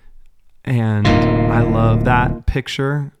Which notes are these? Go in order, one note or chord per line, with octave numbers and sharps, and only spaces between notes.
D1 A2 C3 A#3 D#4 F4